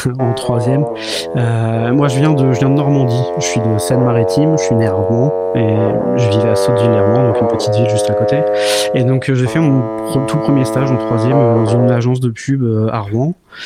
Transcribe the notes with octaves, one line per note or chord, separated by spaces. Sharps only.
C3
B2
A#2
A#2
A2
E2
E2
F2
F#2
G2
F#2
G2
G#2
G2
B2
A#2
A2
G#2
A2
A#2
A2
G2
G#2